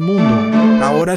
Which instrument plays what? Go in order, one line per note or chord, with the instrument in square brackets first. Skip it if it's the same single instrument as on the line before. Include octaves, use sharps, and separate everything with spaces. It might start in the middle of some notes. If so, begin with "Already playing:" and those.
Already playing: [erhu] D5
[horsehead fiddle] A3
[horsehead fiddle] A3 [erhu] C5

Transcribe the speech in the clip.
mundo. Ahora